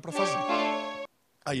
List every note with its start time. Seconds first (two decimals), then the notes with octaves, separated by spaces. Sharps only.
0.13 D4 G4 C#5
0.48 A3 D4 F4 A4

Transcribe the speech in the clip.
para fazer. Aí